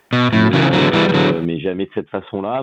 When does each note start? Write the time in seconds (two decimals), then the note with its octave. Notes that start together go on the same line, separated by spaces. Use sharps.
0.13 B2
0.33 A2
0.53 C#3 E3
0.73 D3 F#3
0.93 E3 G3
1.09 G3
1.14 D3 F#3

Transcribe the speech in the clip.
mais euh, mais jamais de cette façon-là.